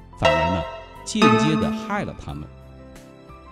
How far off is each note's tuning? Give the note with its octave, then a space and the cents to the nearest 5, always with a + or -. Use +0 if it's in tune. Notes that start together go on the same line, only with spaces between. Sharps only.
C5 +0 E5 +0 A#5 +0
A3 -10 D#6 +0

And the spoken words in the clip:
反而呢间接的害了他们。